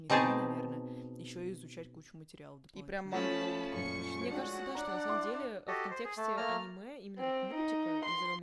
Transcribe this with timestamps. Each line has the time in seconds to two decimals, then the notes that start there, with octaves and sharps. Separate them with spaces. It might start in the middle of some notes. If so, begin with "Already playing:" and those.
0.10 B2 C4 D#4 G#4 A5
3.12 F3 A3 C#4 A5 B5
3.72 F#2 A#2 C#6 C#7
4.31 G#3 D4 F#4 F#5
4.75 D4 A#5
5.08 E4 C6 D6
5.68 F#4 G4 A4 D#5
5.91 C5
6.05 G#4
6.17 A3
6.37 A3 A#3 A#5 F6
7.19 C4
7.55 D#4
8.05 C6